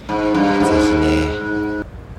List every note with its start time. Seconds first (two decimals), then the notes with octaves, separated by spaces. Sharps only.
0.09 G#2
0.34 G2
0.60 G#2